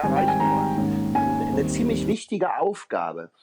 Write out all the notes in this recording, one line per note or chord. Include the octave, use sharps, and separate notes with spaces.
G#2 D#3 G3 C4 G#5
G5
G#5
G#2 D#3 G3 C4 A#5
G#2 D#3 A#3 C#4
G#2 D#3 A#3 C#4 G#5
D#2 D#3 G3 C4
D#3 G3 C4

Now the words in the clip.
erreichen wollen, eine ziemlich wichtige Aufgabe.